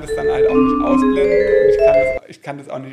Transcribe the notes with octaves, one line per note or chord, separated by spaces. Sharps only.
A4
A4
C4
D4
C4
G#4
D5
C5
B4
A4
G#4
E5
C5